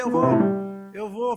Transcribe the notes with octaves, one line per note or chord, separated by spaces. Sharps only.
B3
E3
C3
A2
G3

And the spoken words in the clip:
eu vou, eu vou